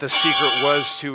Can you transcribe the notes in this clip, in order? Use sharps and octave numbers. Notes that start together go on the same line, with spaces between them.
G5 C#6 D6 F6 F#6 G#6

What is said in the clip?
the secret was to